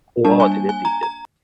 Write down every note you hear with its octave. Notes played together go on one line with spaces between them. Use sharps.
G3 A#3 D4 A5
G#5
G#5
A#5
A#5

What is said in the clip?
大慌てでと言って、